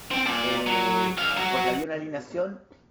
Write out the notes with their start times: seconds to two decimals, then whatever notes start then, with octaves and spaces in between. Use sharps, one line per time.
0.11 C4 G5
0.26 A#2 D5
0.66 F#3
1.18 D3 F5
1.37 F#3 F#4